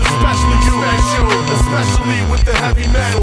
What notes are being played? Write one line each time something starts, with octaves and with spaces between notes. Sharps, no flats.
A#2 B3 C6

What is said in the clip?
Especially you. Special, especially with the heavy metal.